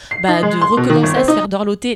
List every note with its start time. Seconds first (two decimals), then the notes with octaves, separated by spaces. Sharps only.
0.11 C7
0.28 D#4
0.43 G#3
0.62 C6
0.77 B2
0.90 D#3
1.03 G1
1.16 C4
1.28 D#4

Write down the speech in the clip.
bah, de recommencer à se faire dorloter.